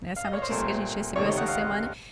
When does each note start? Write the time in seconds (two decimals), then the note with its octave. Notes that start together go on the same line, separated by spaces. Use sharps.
0.16 F5
0.25 D#5
0.33 C#5
0.42 C5
0.50 C2 A#2 A3 C4 A#4
1.16 C#2 C3 D#3 A3 C4 C#5
1.26 D#5
1.38 F#5
1.48 F5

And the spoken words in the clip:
Né, essa notícia que a gente recebeu essa semana,